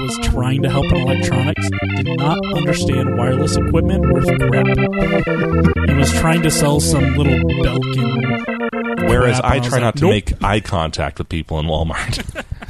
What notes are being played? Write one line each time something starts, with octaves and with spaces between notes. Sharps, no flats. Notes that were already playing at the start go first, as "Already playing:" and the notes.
Already playing: C6 E6
A#3
A2
F3
C6 E6
F3 A#5 D6
A5 C6
G2 G5 A#5
G2 G5 A#5
G2 E5 G5
D5 F5
G2 G5
F5 A5
E3 A5 C6
C6 E6
G3 D6 F6
C6 E6
F3 A#5 D6
C5 E5
G2
A4
F3
G2
D2
F3
C3 A4
A4
C3 D5 F5
A#4 D5
G3 C5 E5
E5 G5
G3 E5 G5
E5
E3 D5 F5
E5
E3 A#4 D5
G4
E2 A4
G4 A#4
E2 A#4 D5
C5 E5
A#3
A#3
E3
E2
E5
E2 D5 F5
E3 F5 A5
C3 A5 C6
D6
C6 E6
C3
C6 E6
A#3 C6 E6
G5
A#3 D5 F5
D5
A#3 C5 E5
A#4 D5
A#3 A4 C5
A#4 D5
F3 C5 E5
G5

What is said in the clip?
was trying to help in electronics did not understand wireless equipment worth crap, and was trying to sell some little Belkin. Whereas crap, I and was try like, not to "Nope." make eye contact with people in Walmart.